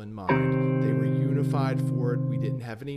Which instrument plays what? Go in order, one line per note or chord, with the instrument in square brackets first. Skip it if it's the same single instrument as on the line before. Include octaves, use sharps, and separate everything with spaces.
[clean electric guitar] C3 D#3 C4 G4 C#5 A#5